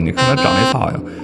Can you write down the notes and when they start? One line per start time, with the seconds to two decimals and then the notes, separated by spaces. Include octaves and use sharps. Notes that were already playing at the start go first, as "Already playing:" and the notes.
0.18 C4
0.37 C4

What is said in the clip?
你看他长那操样，